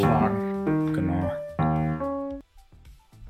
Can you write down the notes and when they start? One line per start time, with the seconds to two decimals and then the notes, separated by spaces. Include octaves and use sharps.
0.03 D#2
0.21 G3
0.67 D#3
1.23 D5
1.59 D#2
2.00 C#4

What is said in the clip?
auftragen. Genau.